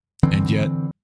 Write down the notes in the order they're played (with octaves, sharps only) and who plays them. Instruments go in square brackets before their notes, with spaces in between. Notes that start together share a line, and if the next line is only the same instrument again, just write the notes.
[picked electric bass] D3 E3 C4